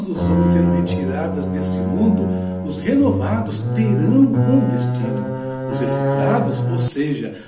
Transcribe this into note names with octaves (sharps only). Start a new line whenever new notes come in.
F2
F#2
G2
A2
B2
B2
C3
C#3
B2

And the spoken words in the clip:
dos homens serão retiradas desse mundo, os renovados terão um destino os reciclados, ou seja,